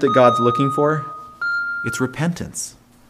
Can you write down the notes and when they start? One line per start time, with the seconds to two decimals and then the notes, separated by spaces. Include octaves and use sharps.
0.07 D#6
1.42 F6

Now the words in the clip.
that God's looking for? It's repentance.